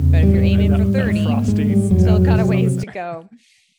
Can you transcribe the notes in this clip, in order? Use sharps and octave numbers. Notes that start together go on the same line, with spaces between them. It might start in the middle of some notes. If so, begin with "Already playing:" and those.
Already playing: E2 C#3
G#2 G3
G#2
G#2 G#3
A#3
G#2 G#3
G3
F2 F#3
C3